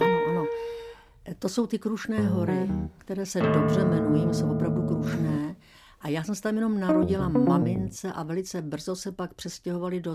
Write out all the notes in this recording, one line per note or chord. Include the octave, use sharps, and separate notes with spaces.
A#4
G#2
F#3
D#2
D#2 A2
D#4
F2
C#2
B3
F3
A#2
G#1